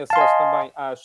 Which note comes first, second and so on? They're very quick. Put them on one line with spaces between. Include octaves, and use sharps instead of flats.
A5 F5 C6 G#5 D#5